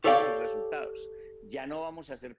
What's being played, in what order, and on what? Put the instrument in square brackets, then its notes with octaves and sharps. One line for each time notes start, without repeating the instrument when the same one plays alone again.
[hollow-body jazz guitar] G4 A4 C#5 D5 F5 G5